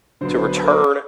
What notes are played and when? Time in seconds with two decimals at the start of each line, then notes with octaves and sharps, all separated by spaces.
0.21 D3 F#3 B3 C5
0.36 C5
0.49 B4
0.64 A#4